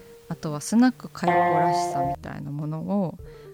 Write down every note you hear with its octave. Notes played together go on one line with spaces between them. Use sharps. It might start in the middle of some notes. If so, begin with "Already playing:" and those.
F3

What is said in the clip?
あとはスナック佳代子らしさみたいなものを